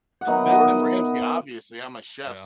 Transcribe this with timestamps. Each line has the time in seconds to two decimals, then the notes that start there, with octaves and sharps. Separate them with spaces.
0.21 F#5
0.27 D#3 F#3 B3 D#4 E5
0.51 D#5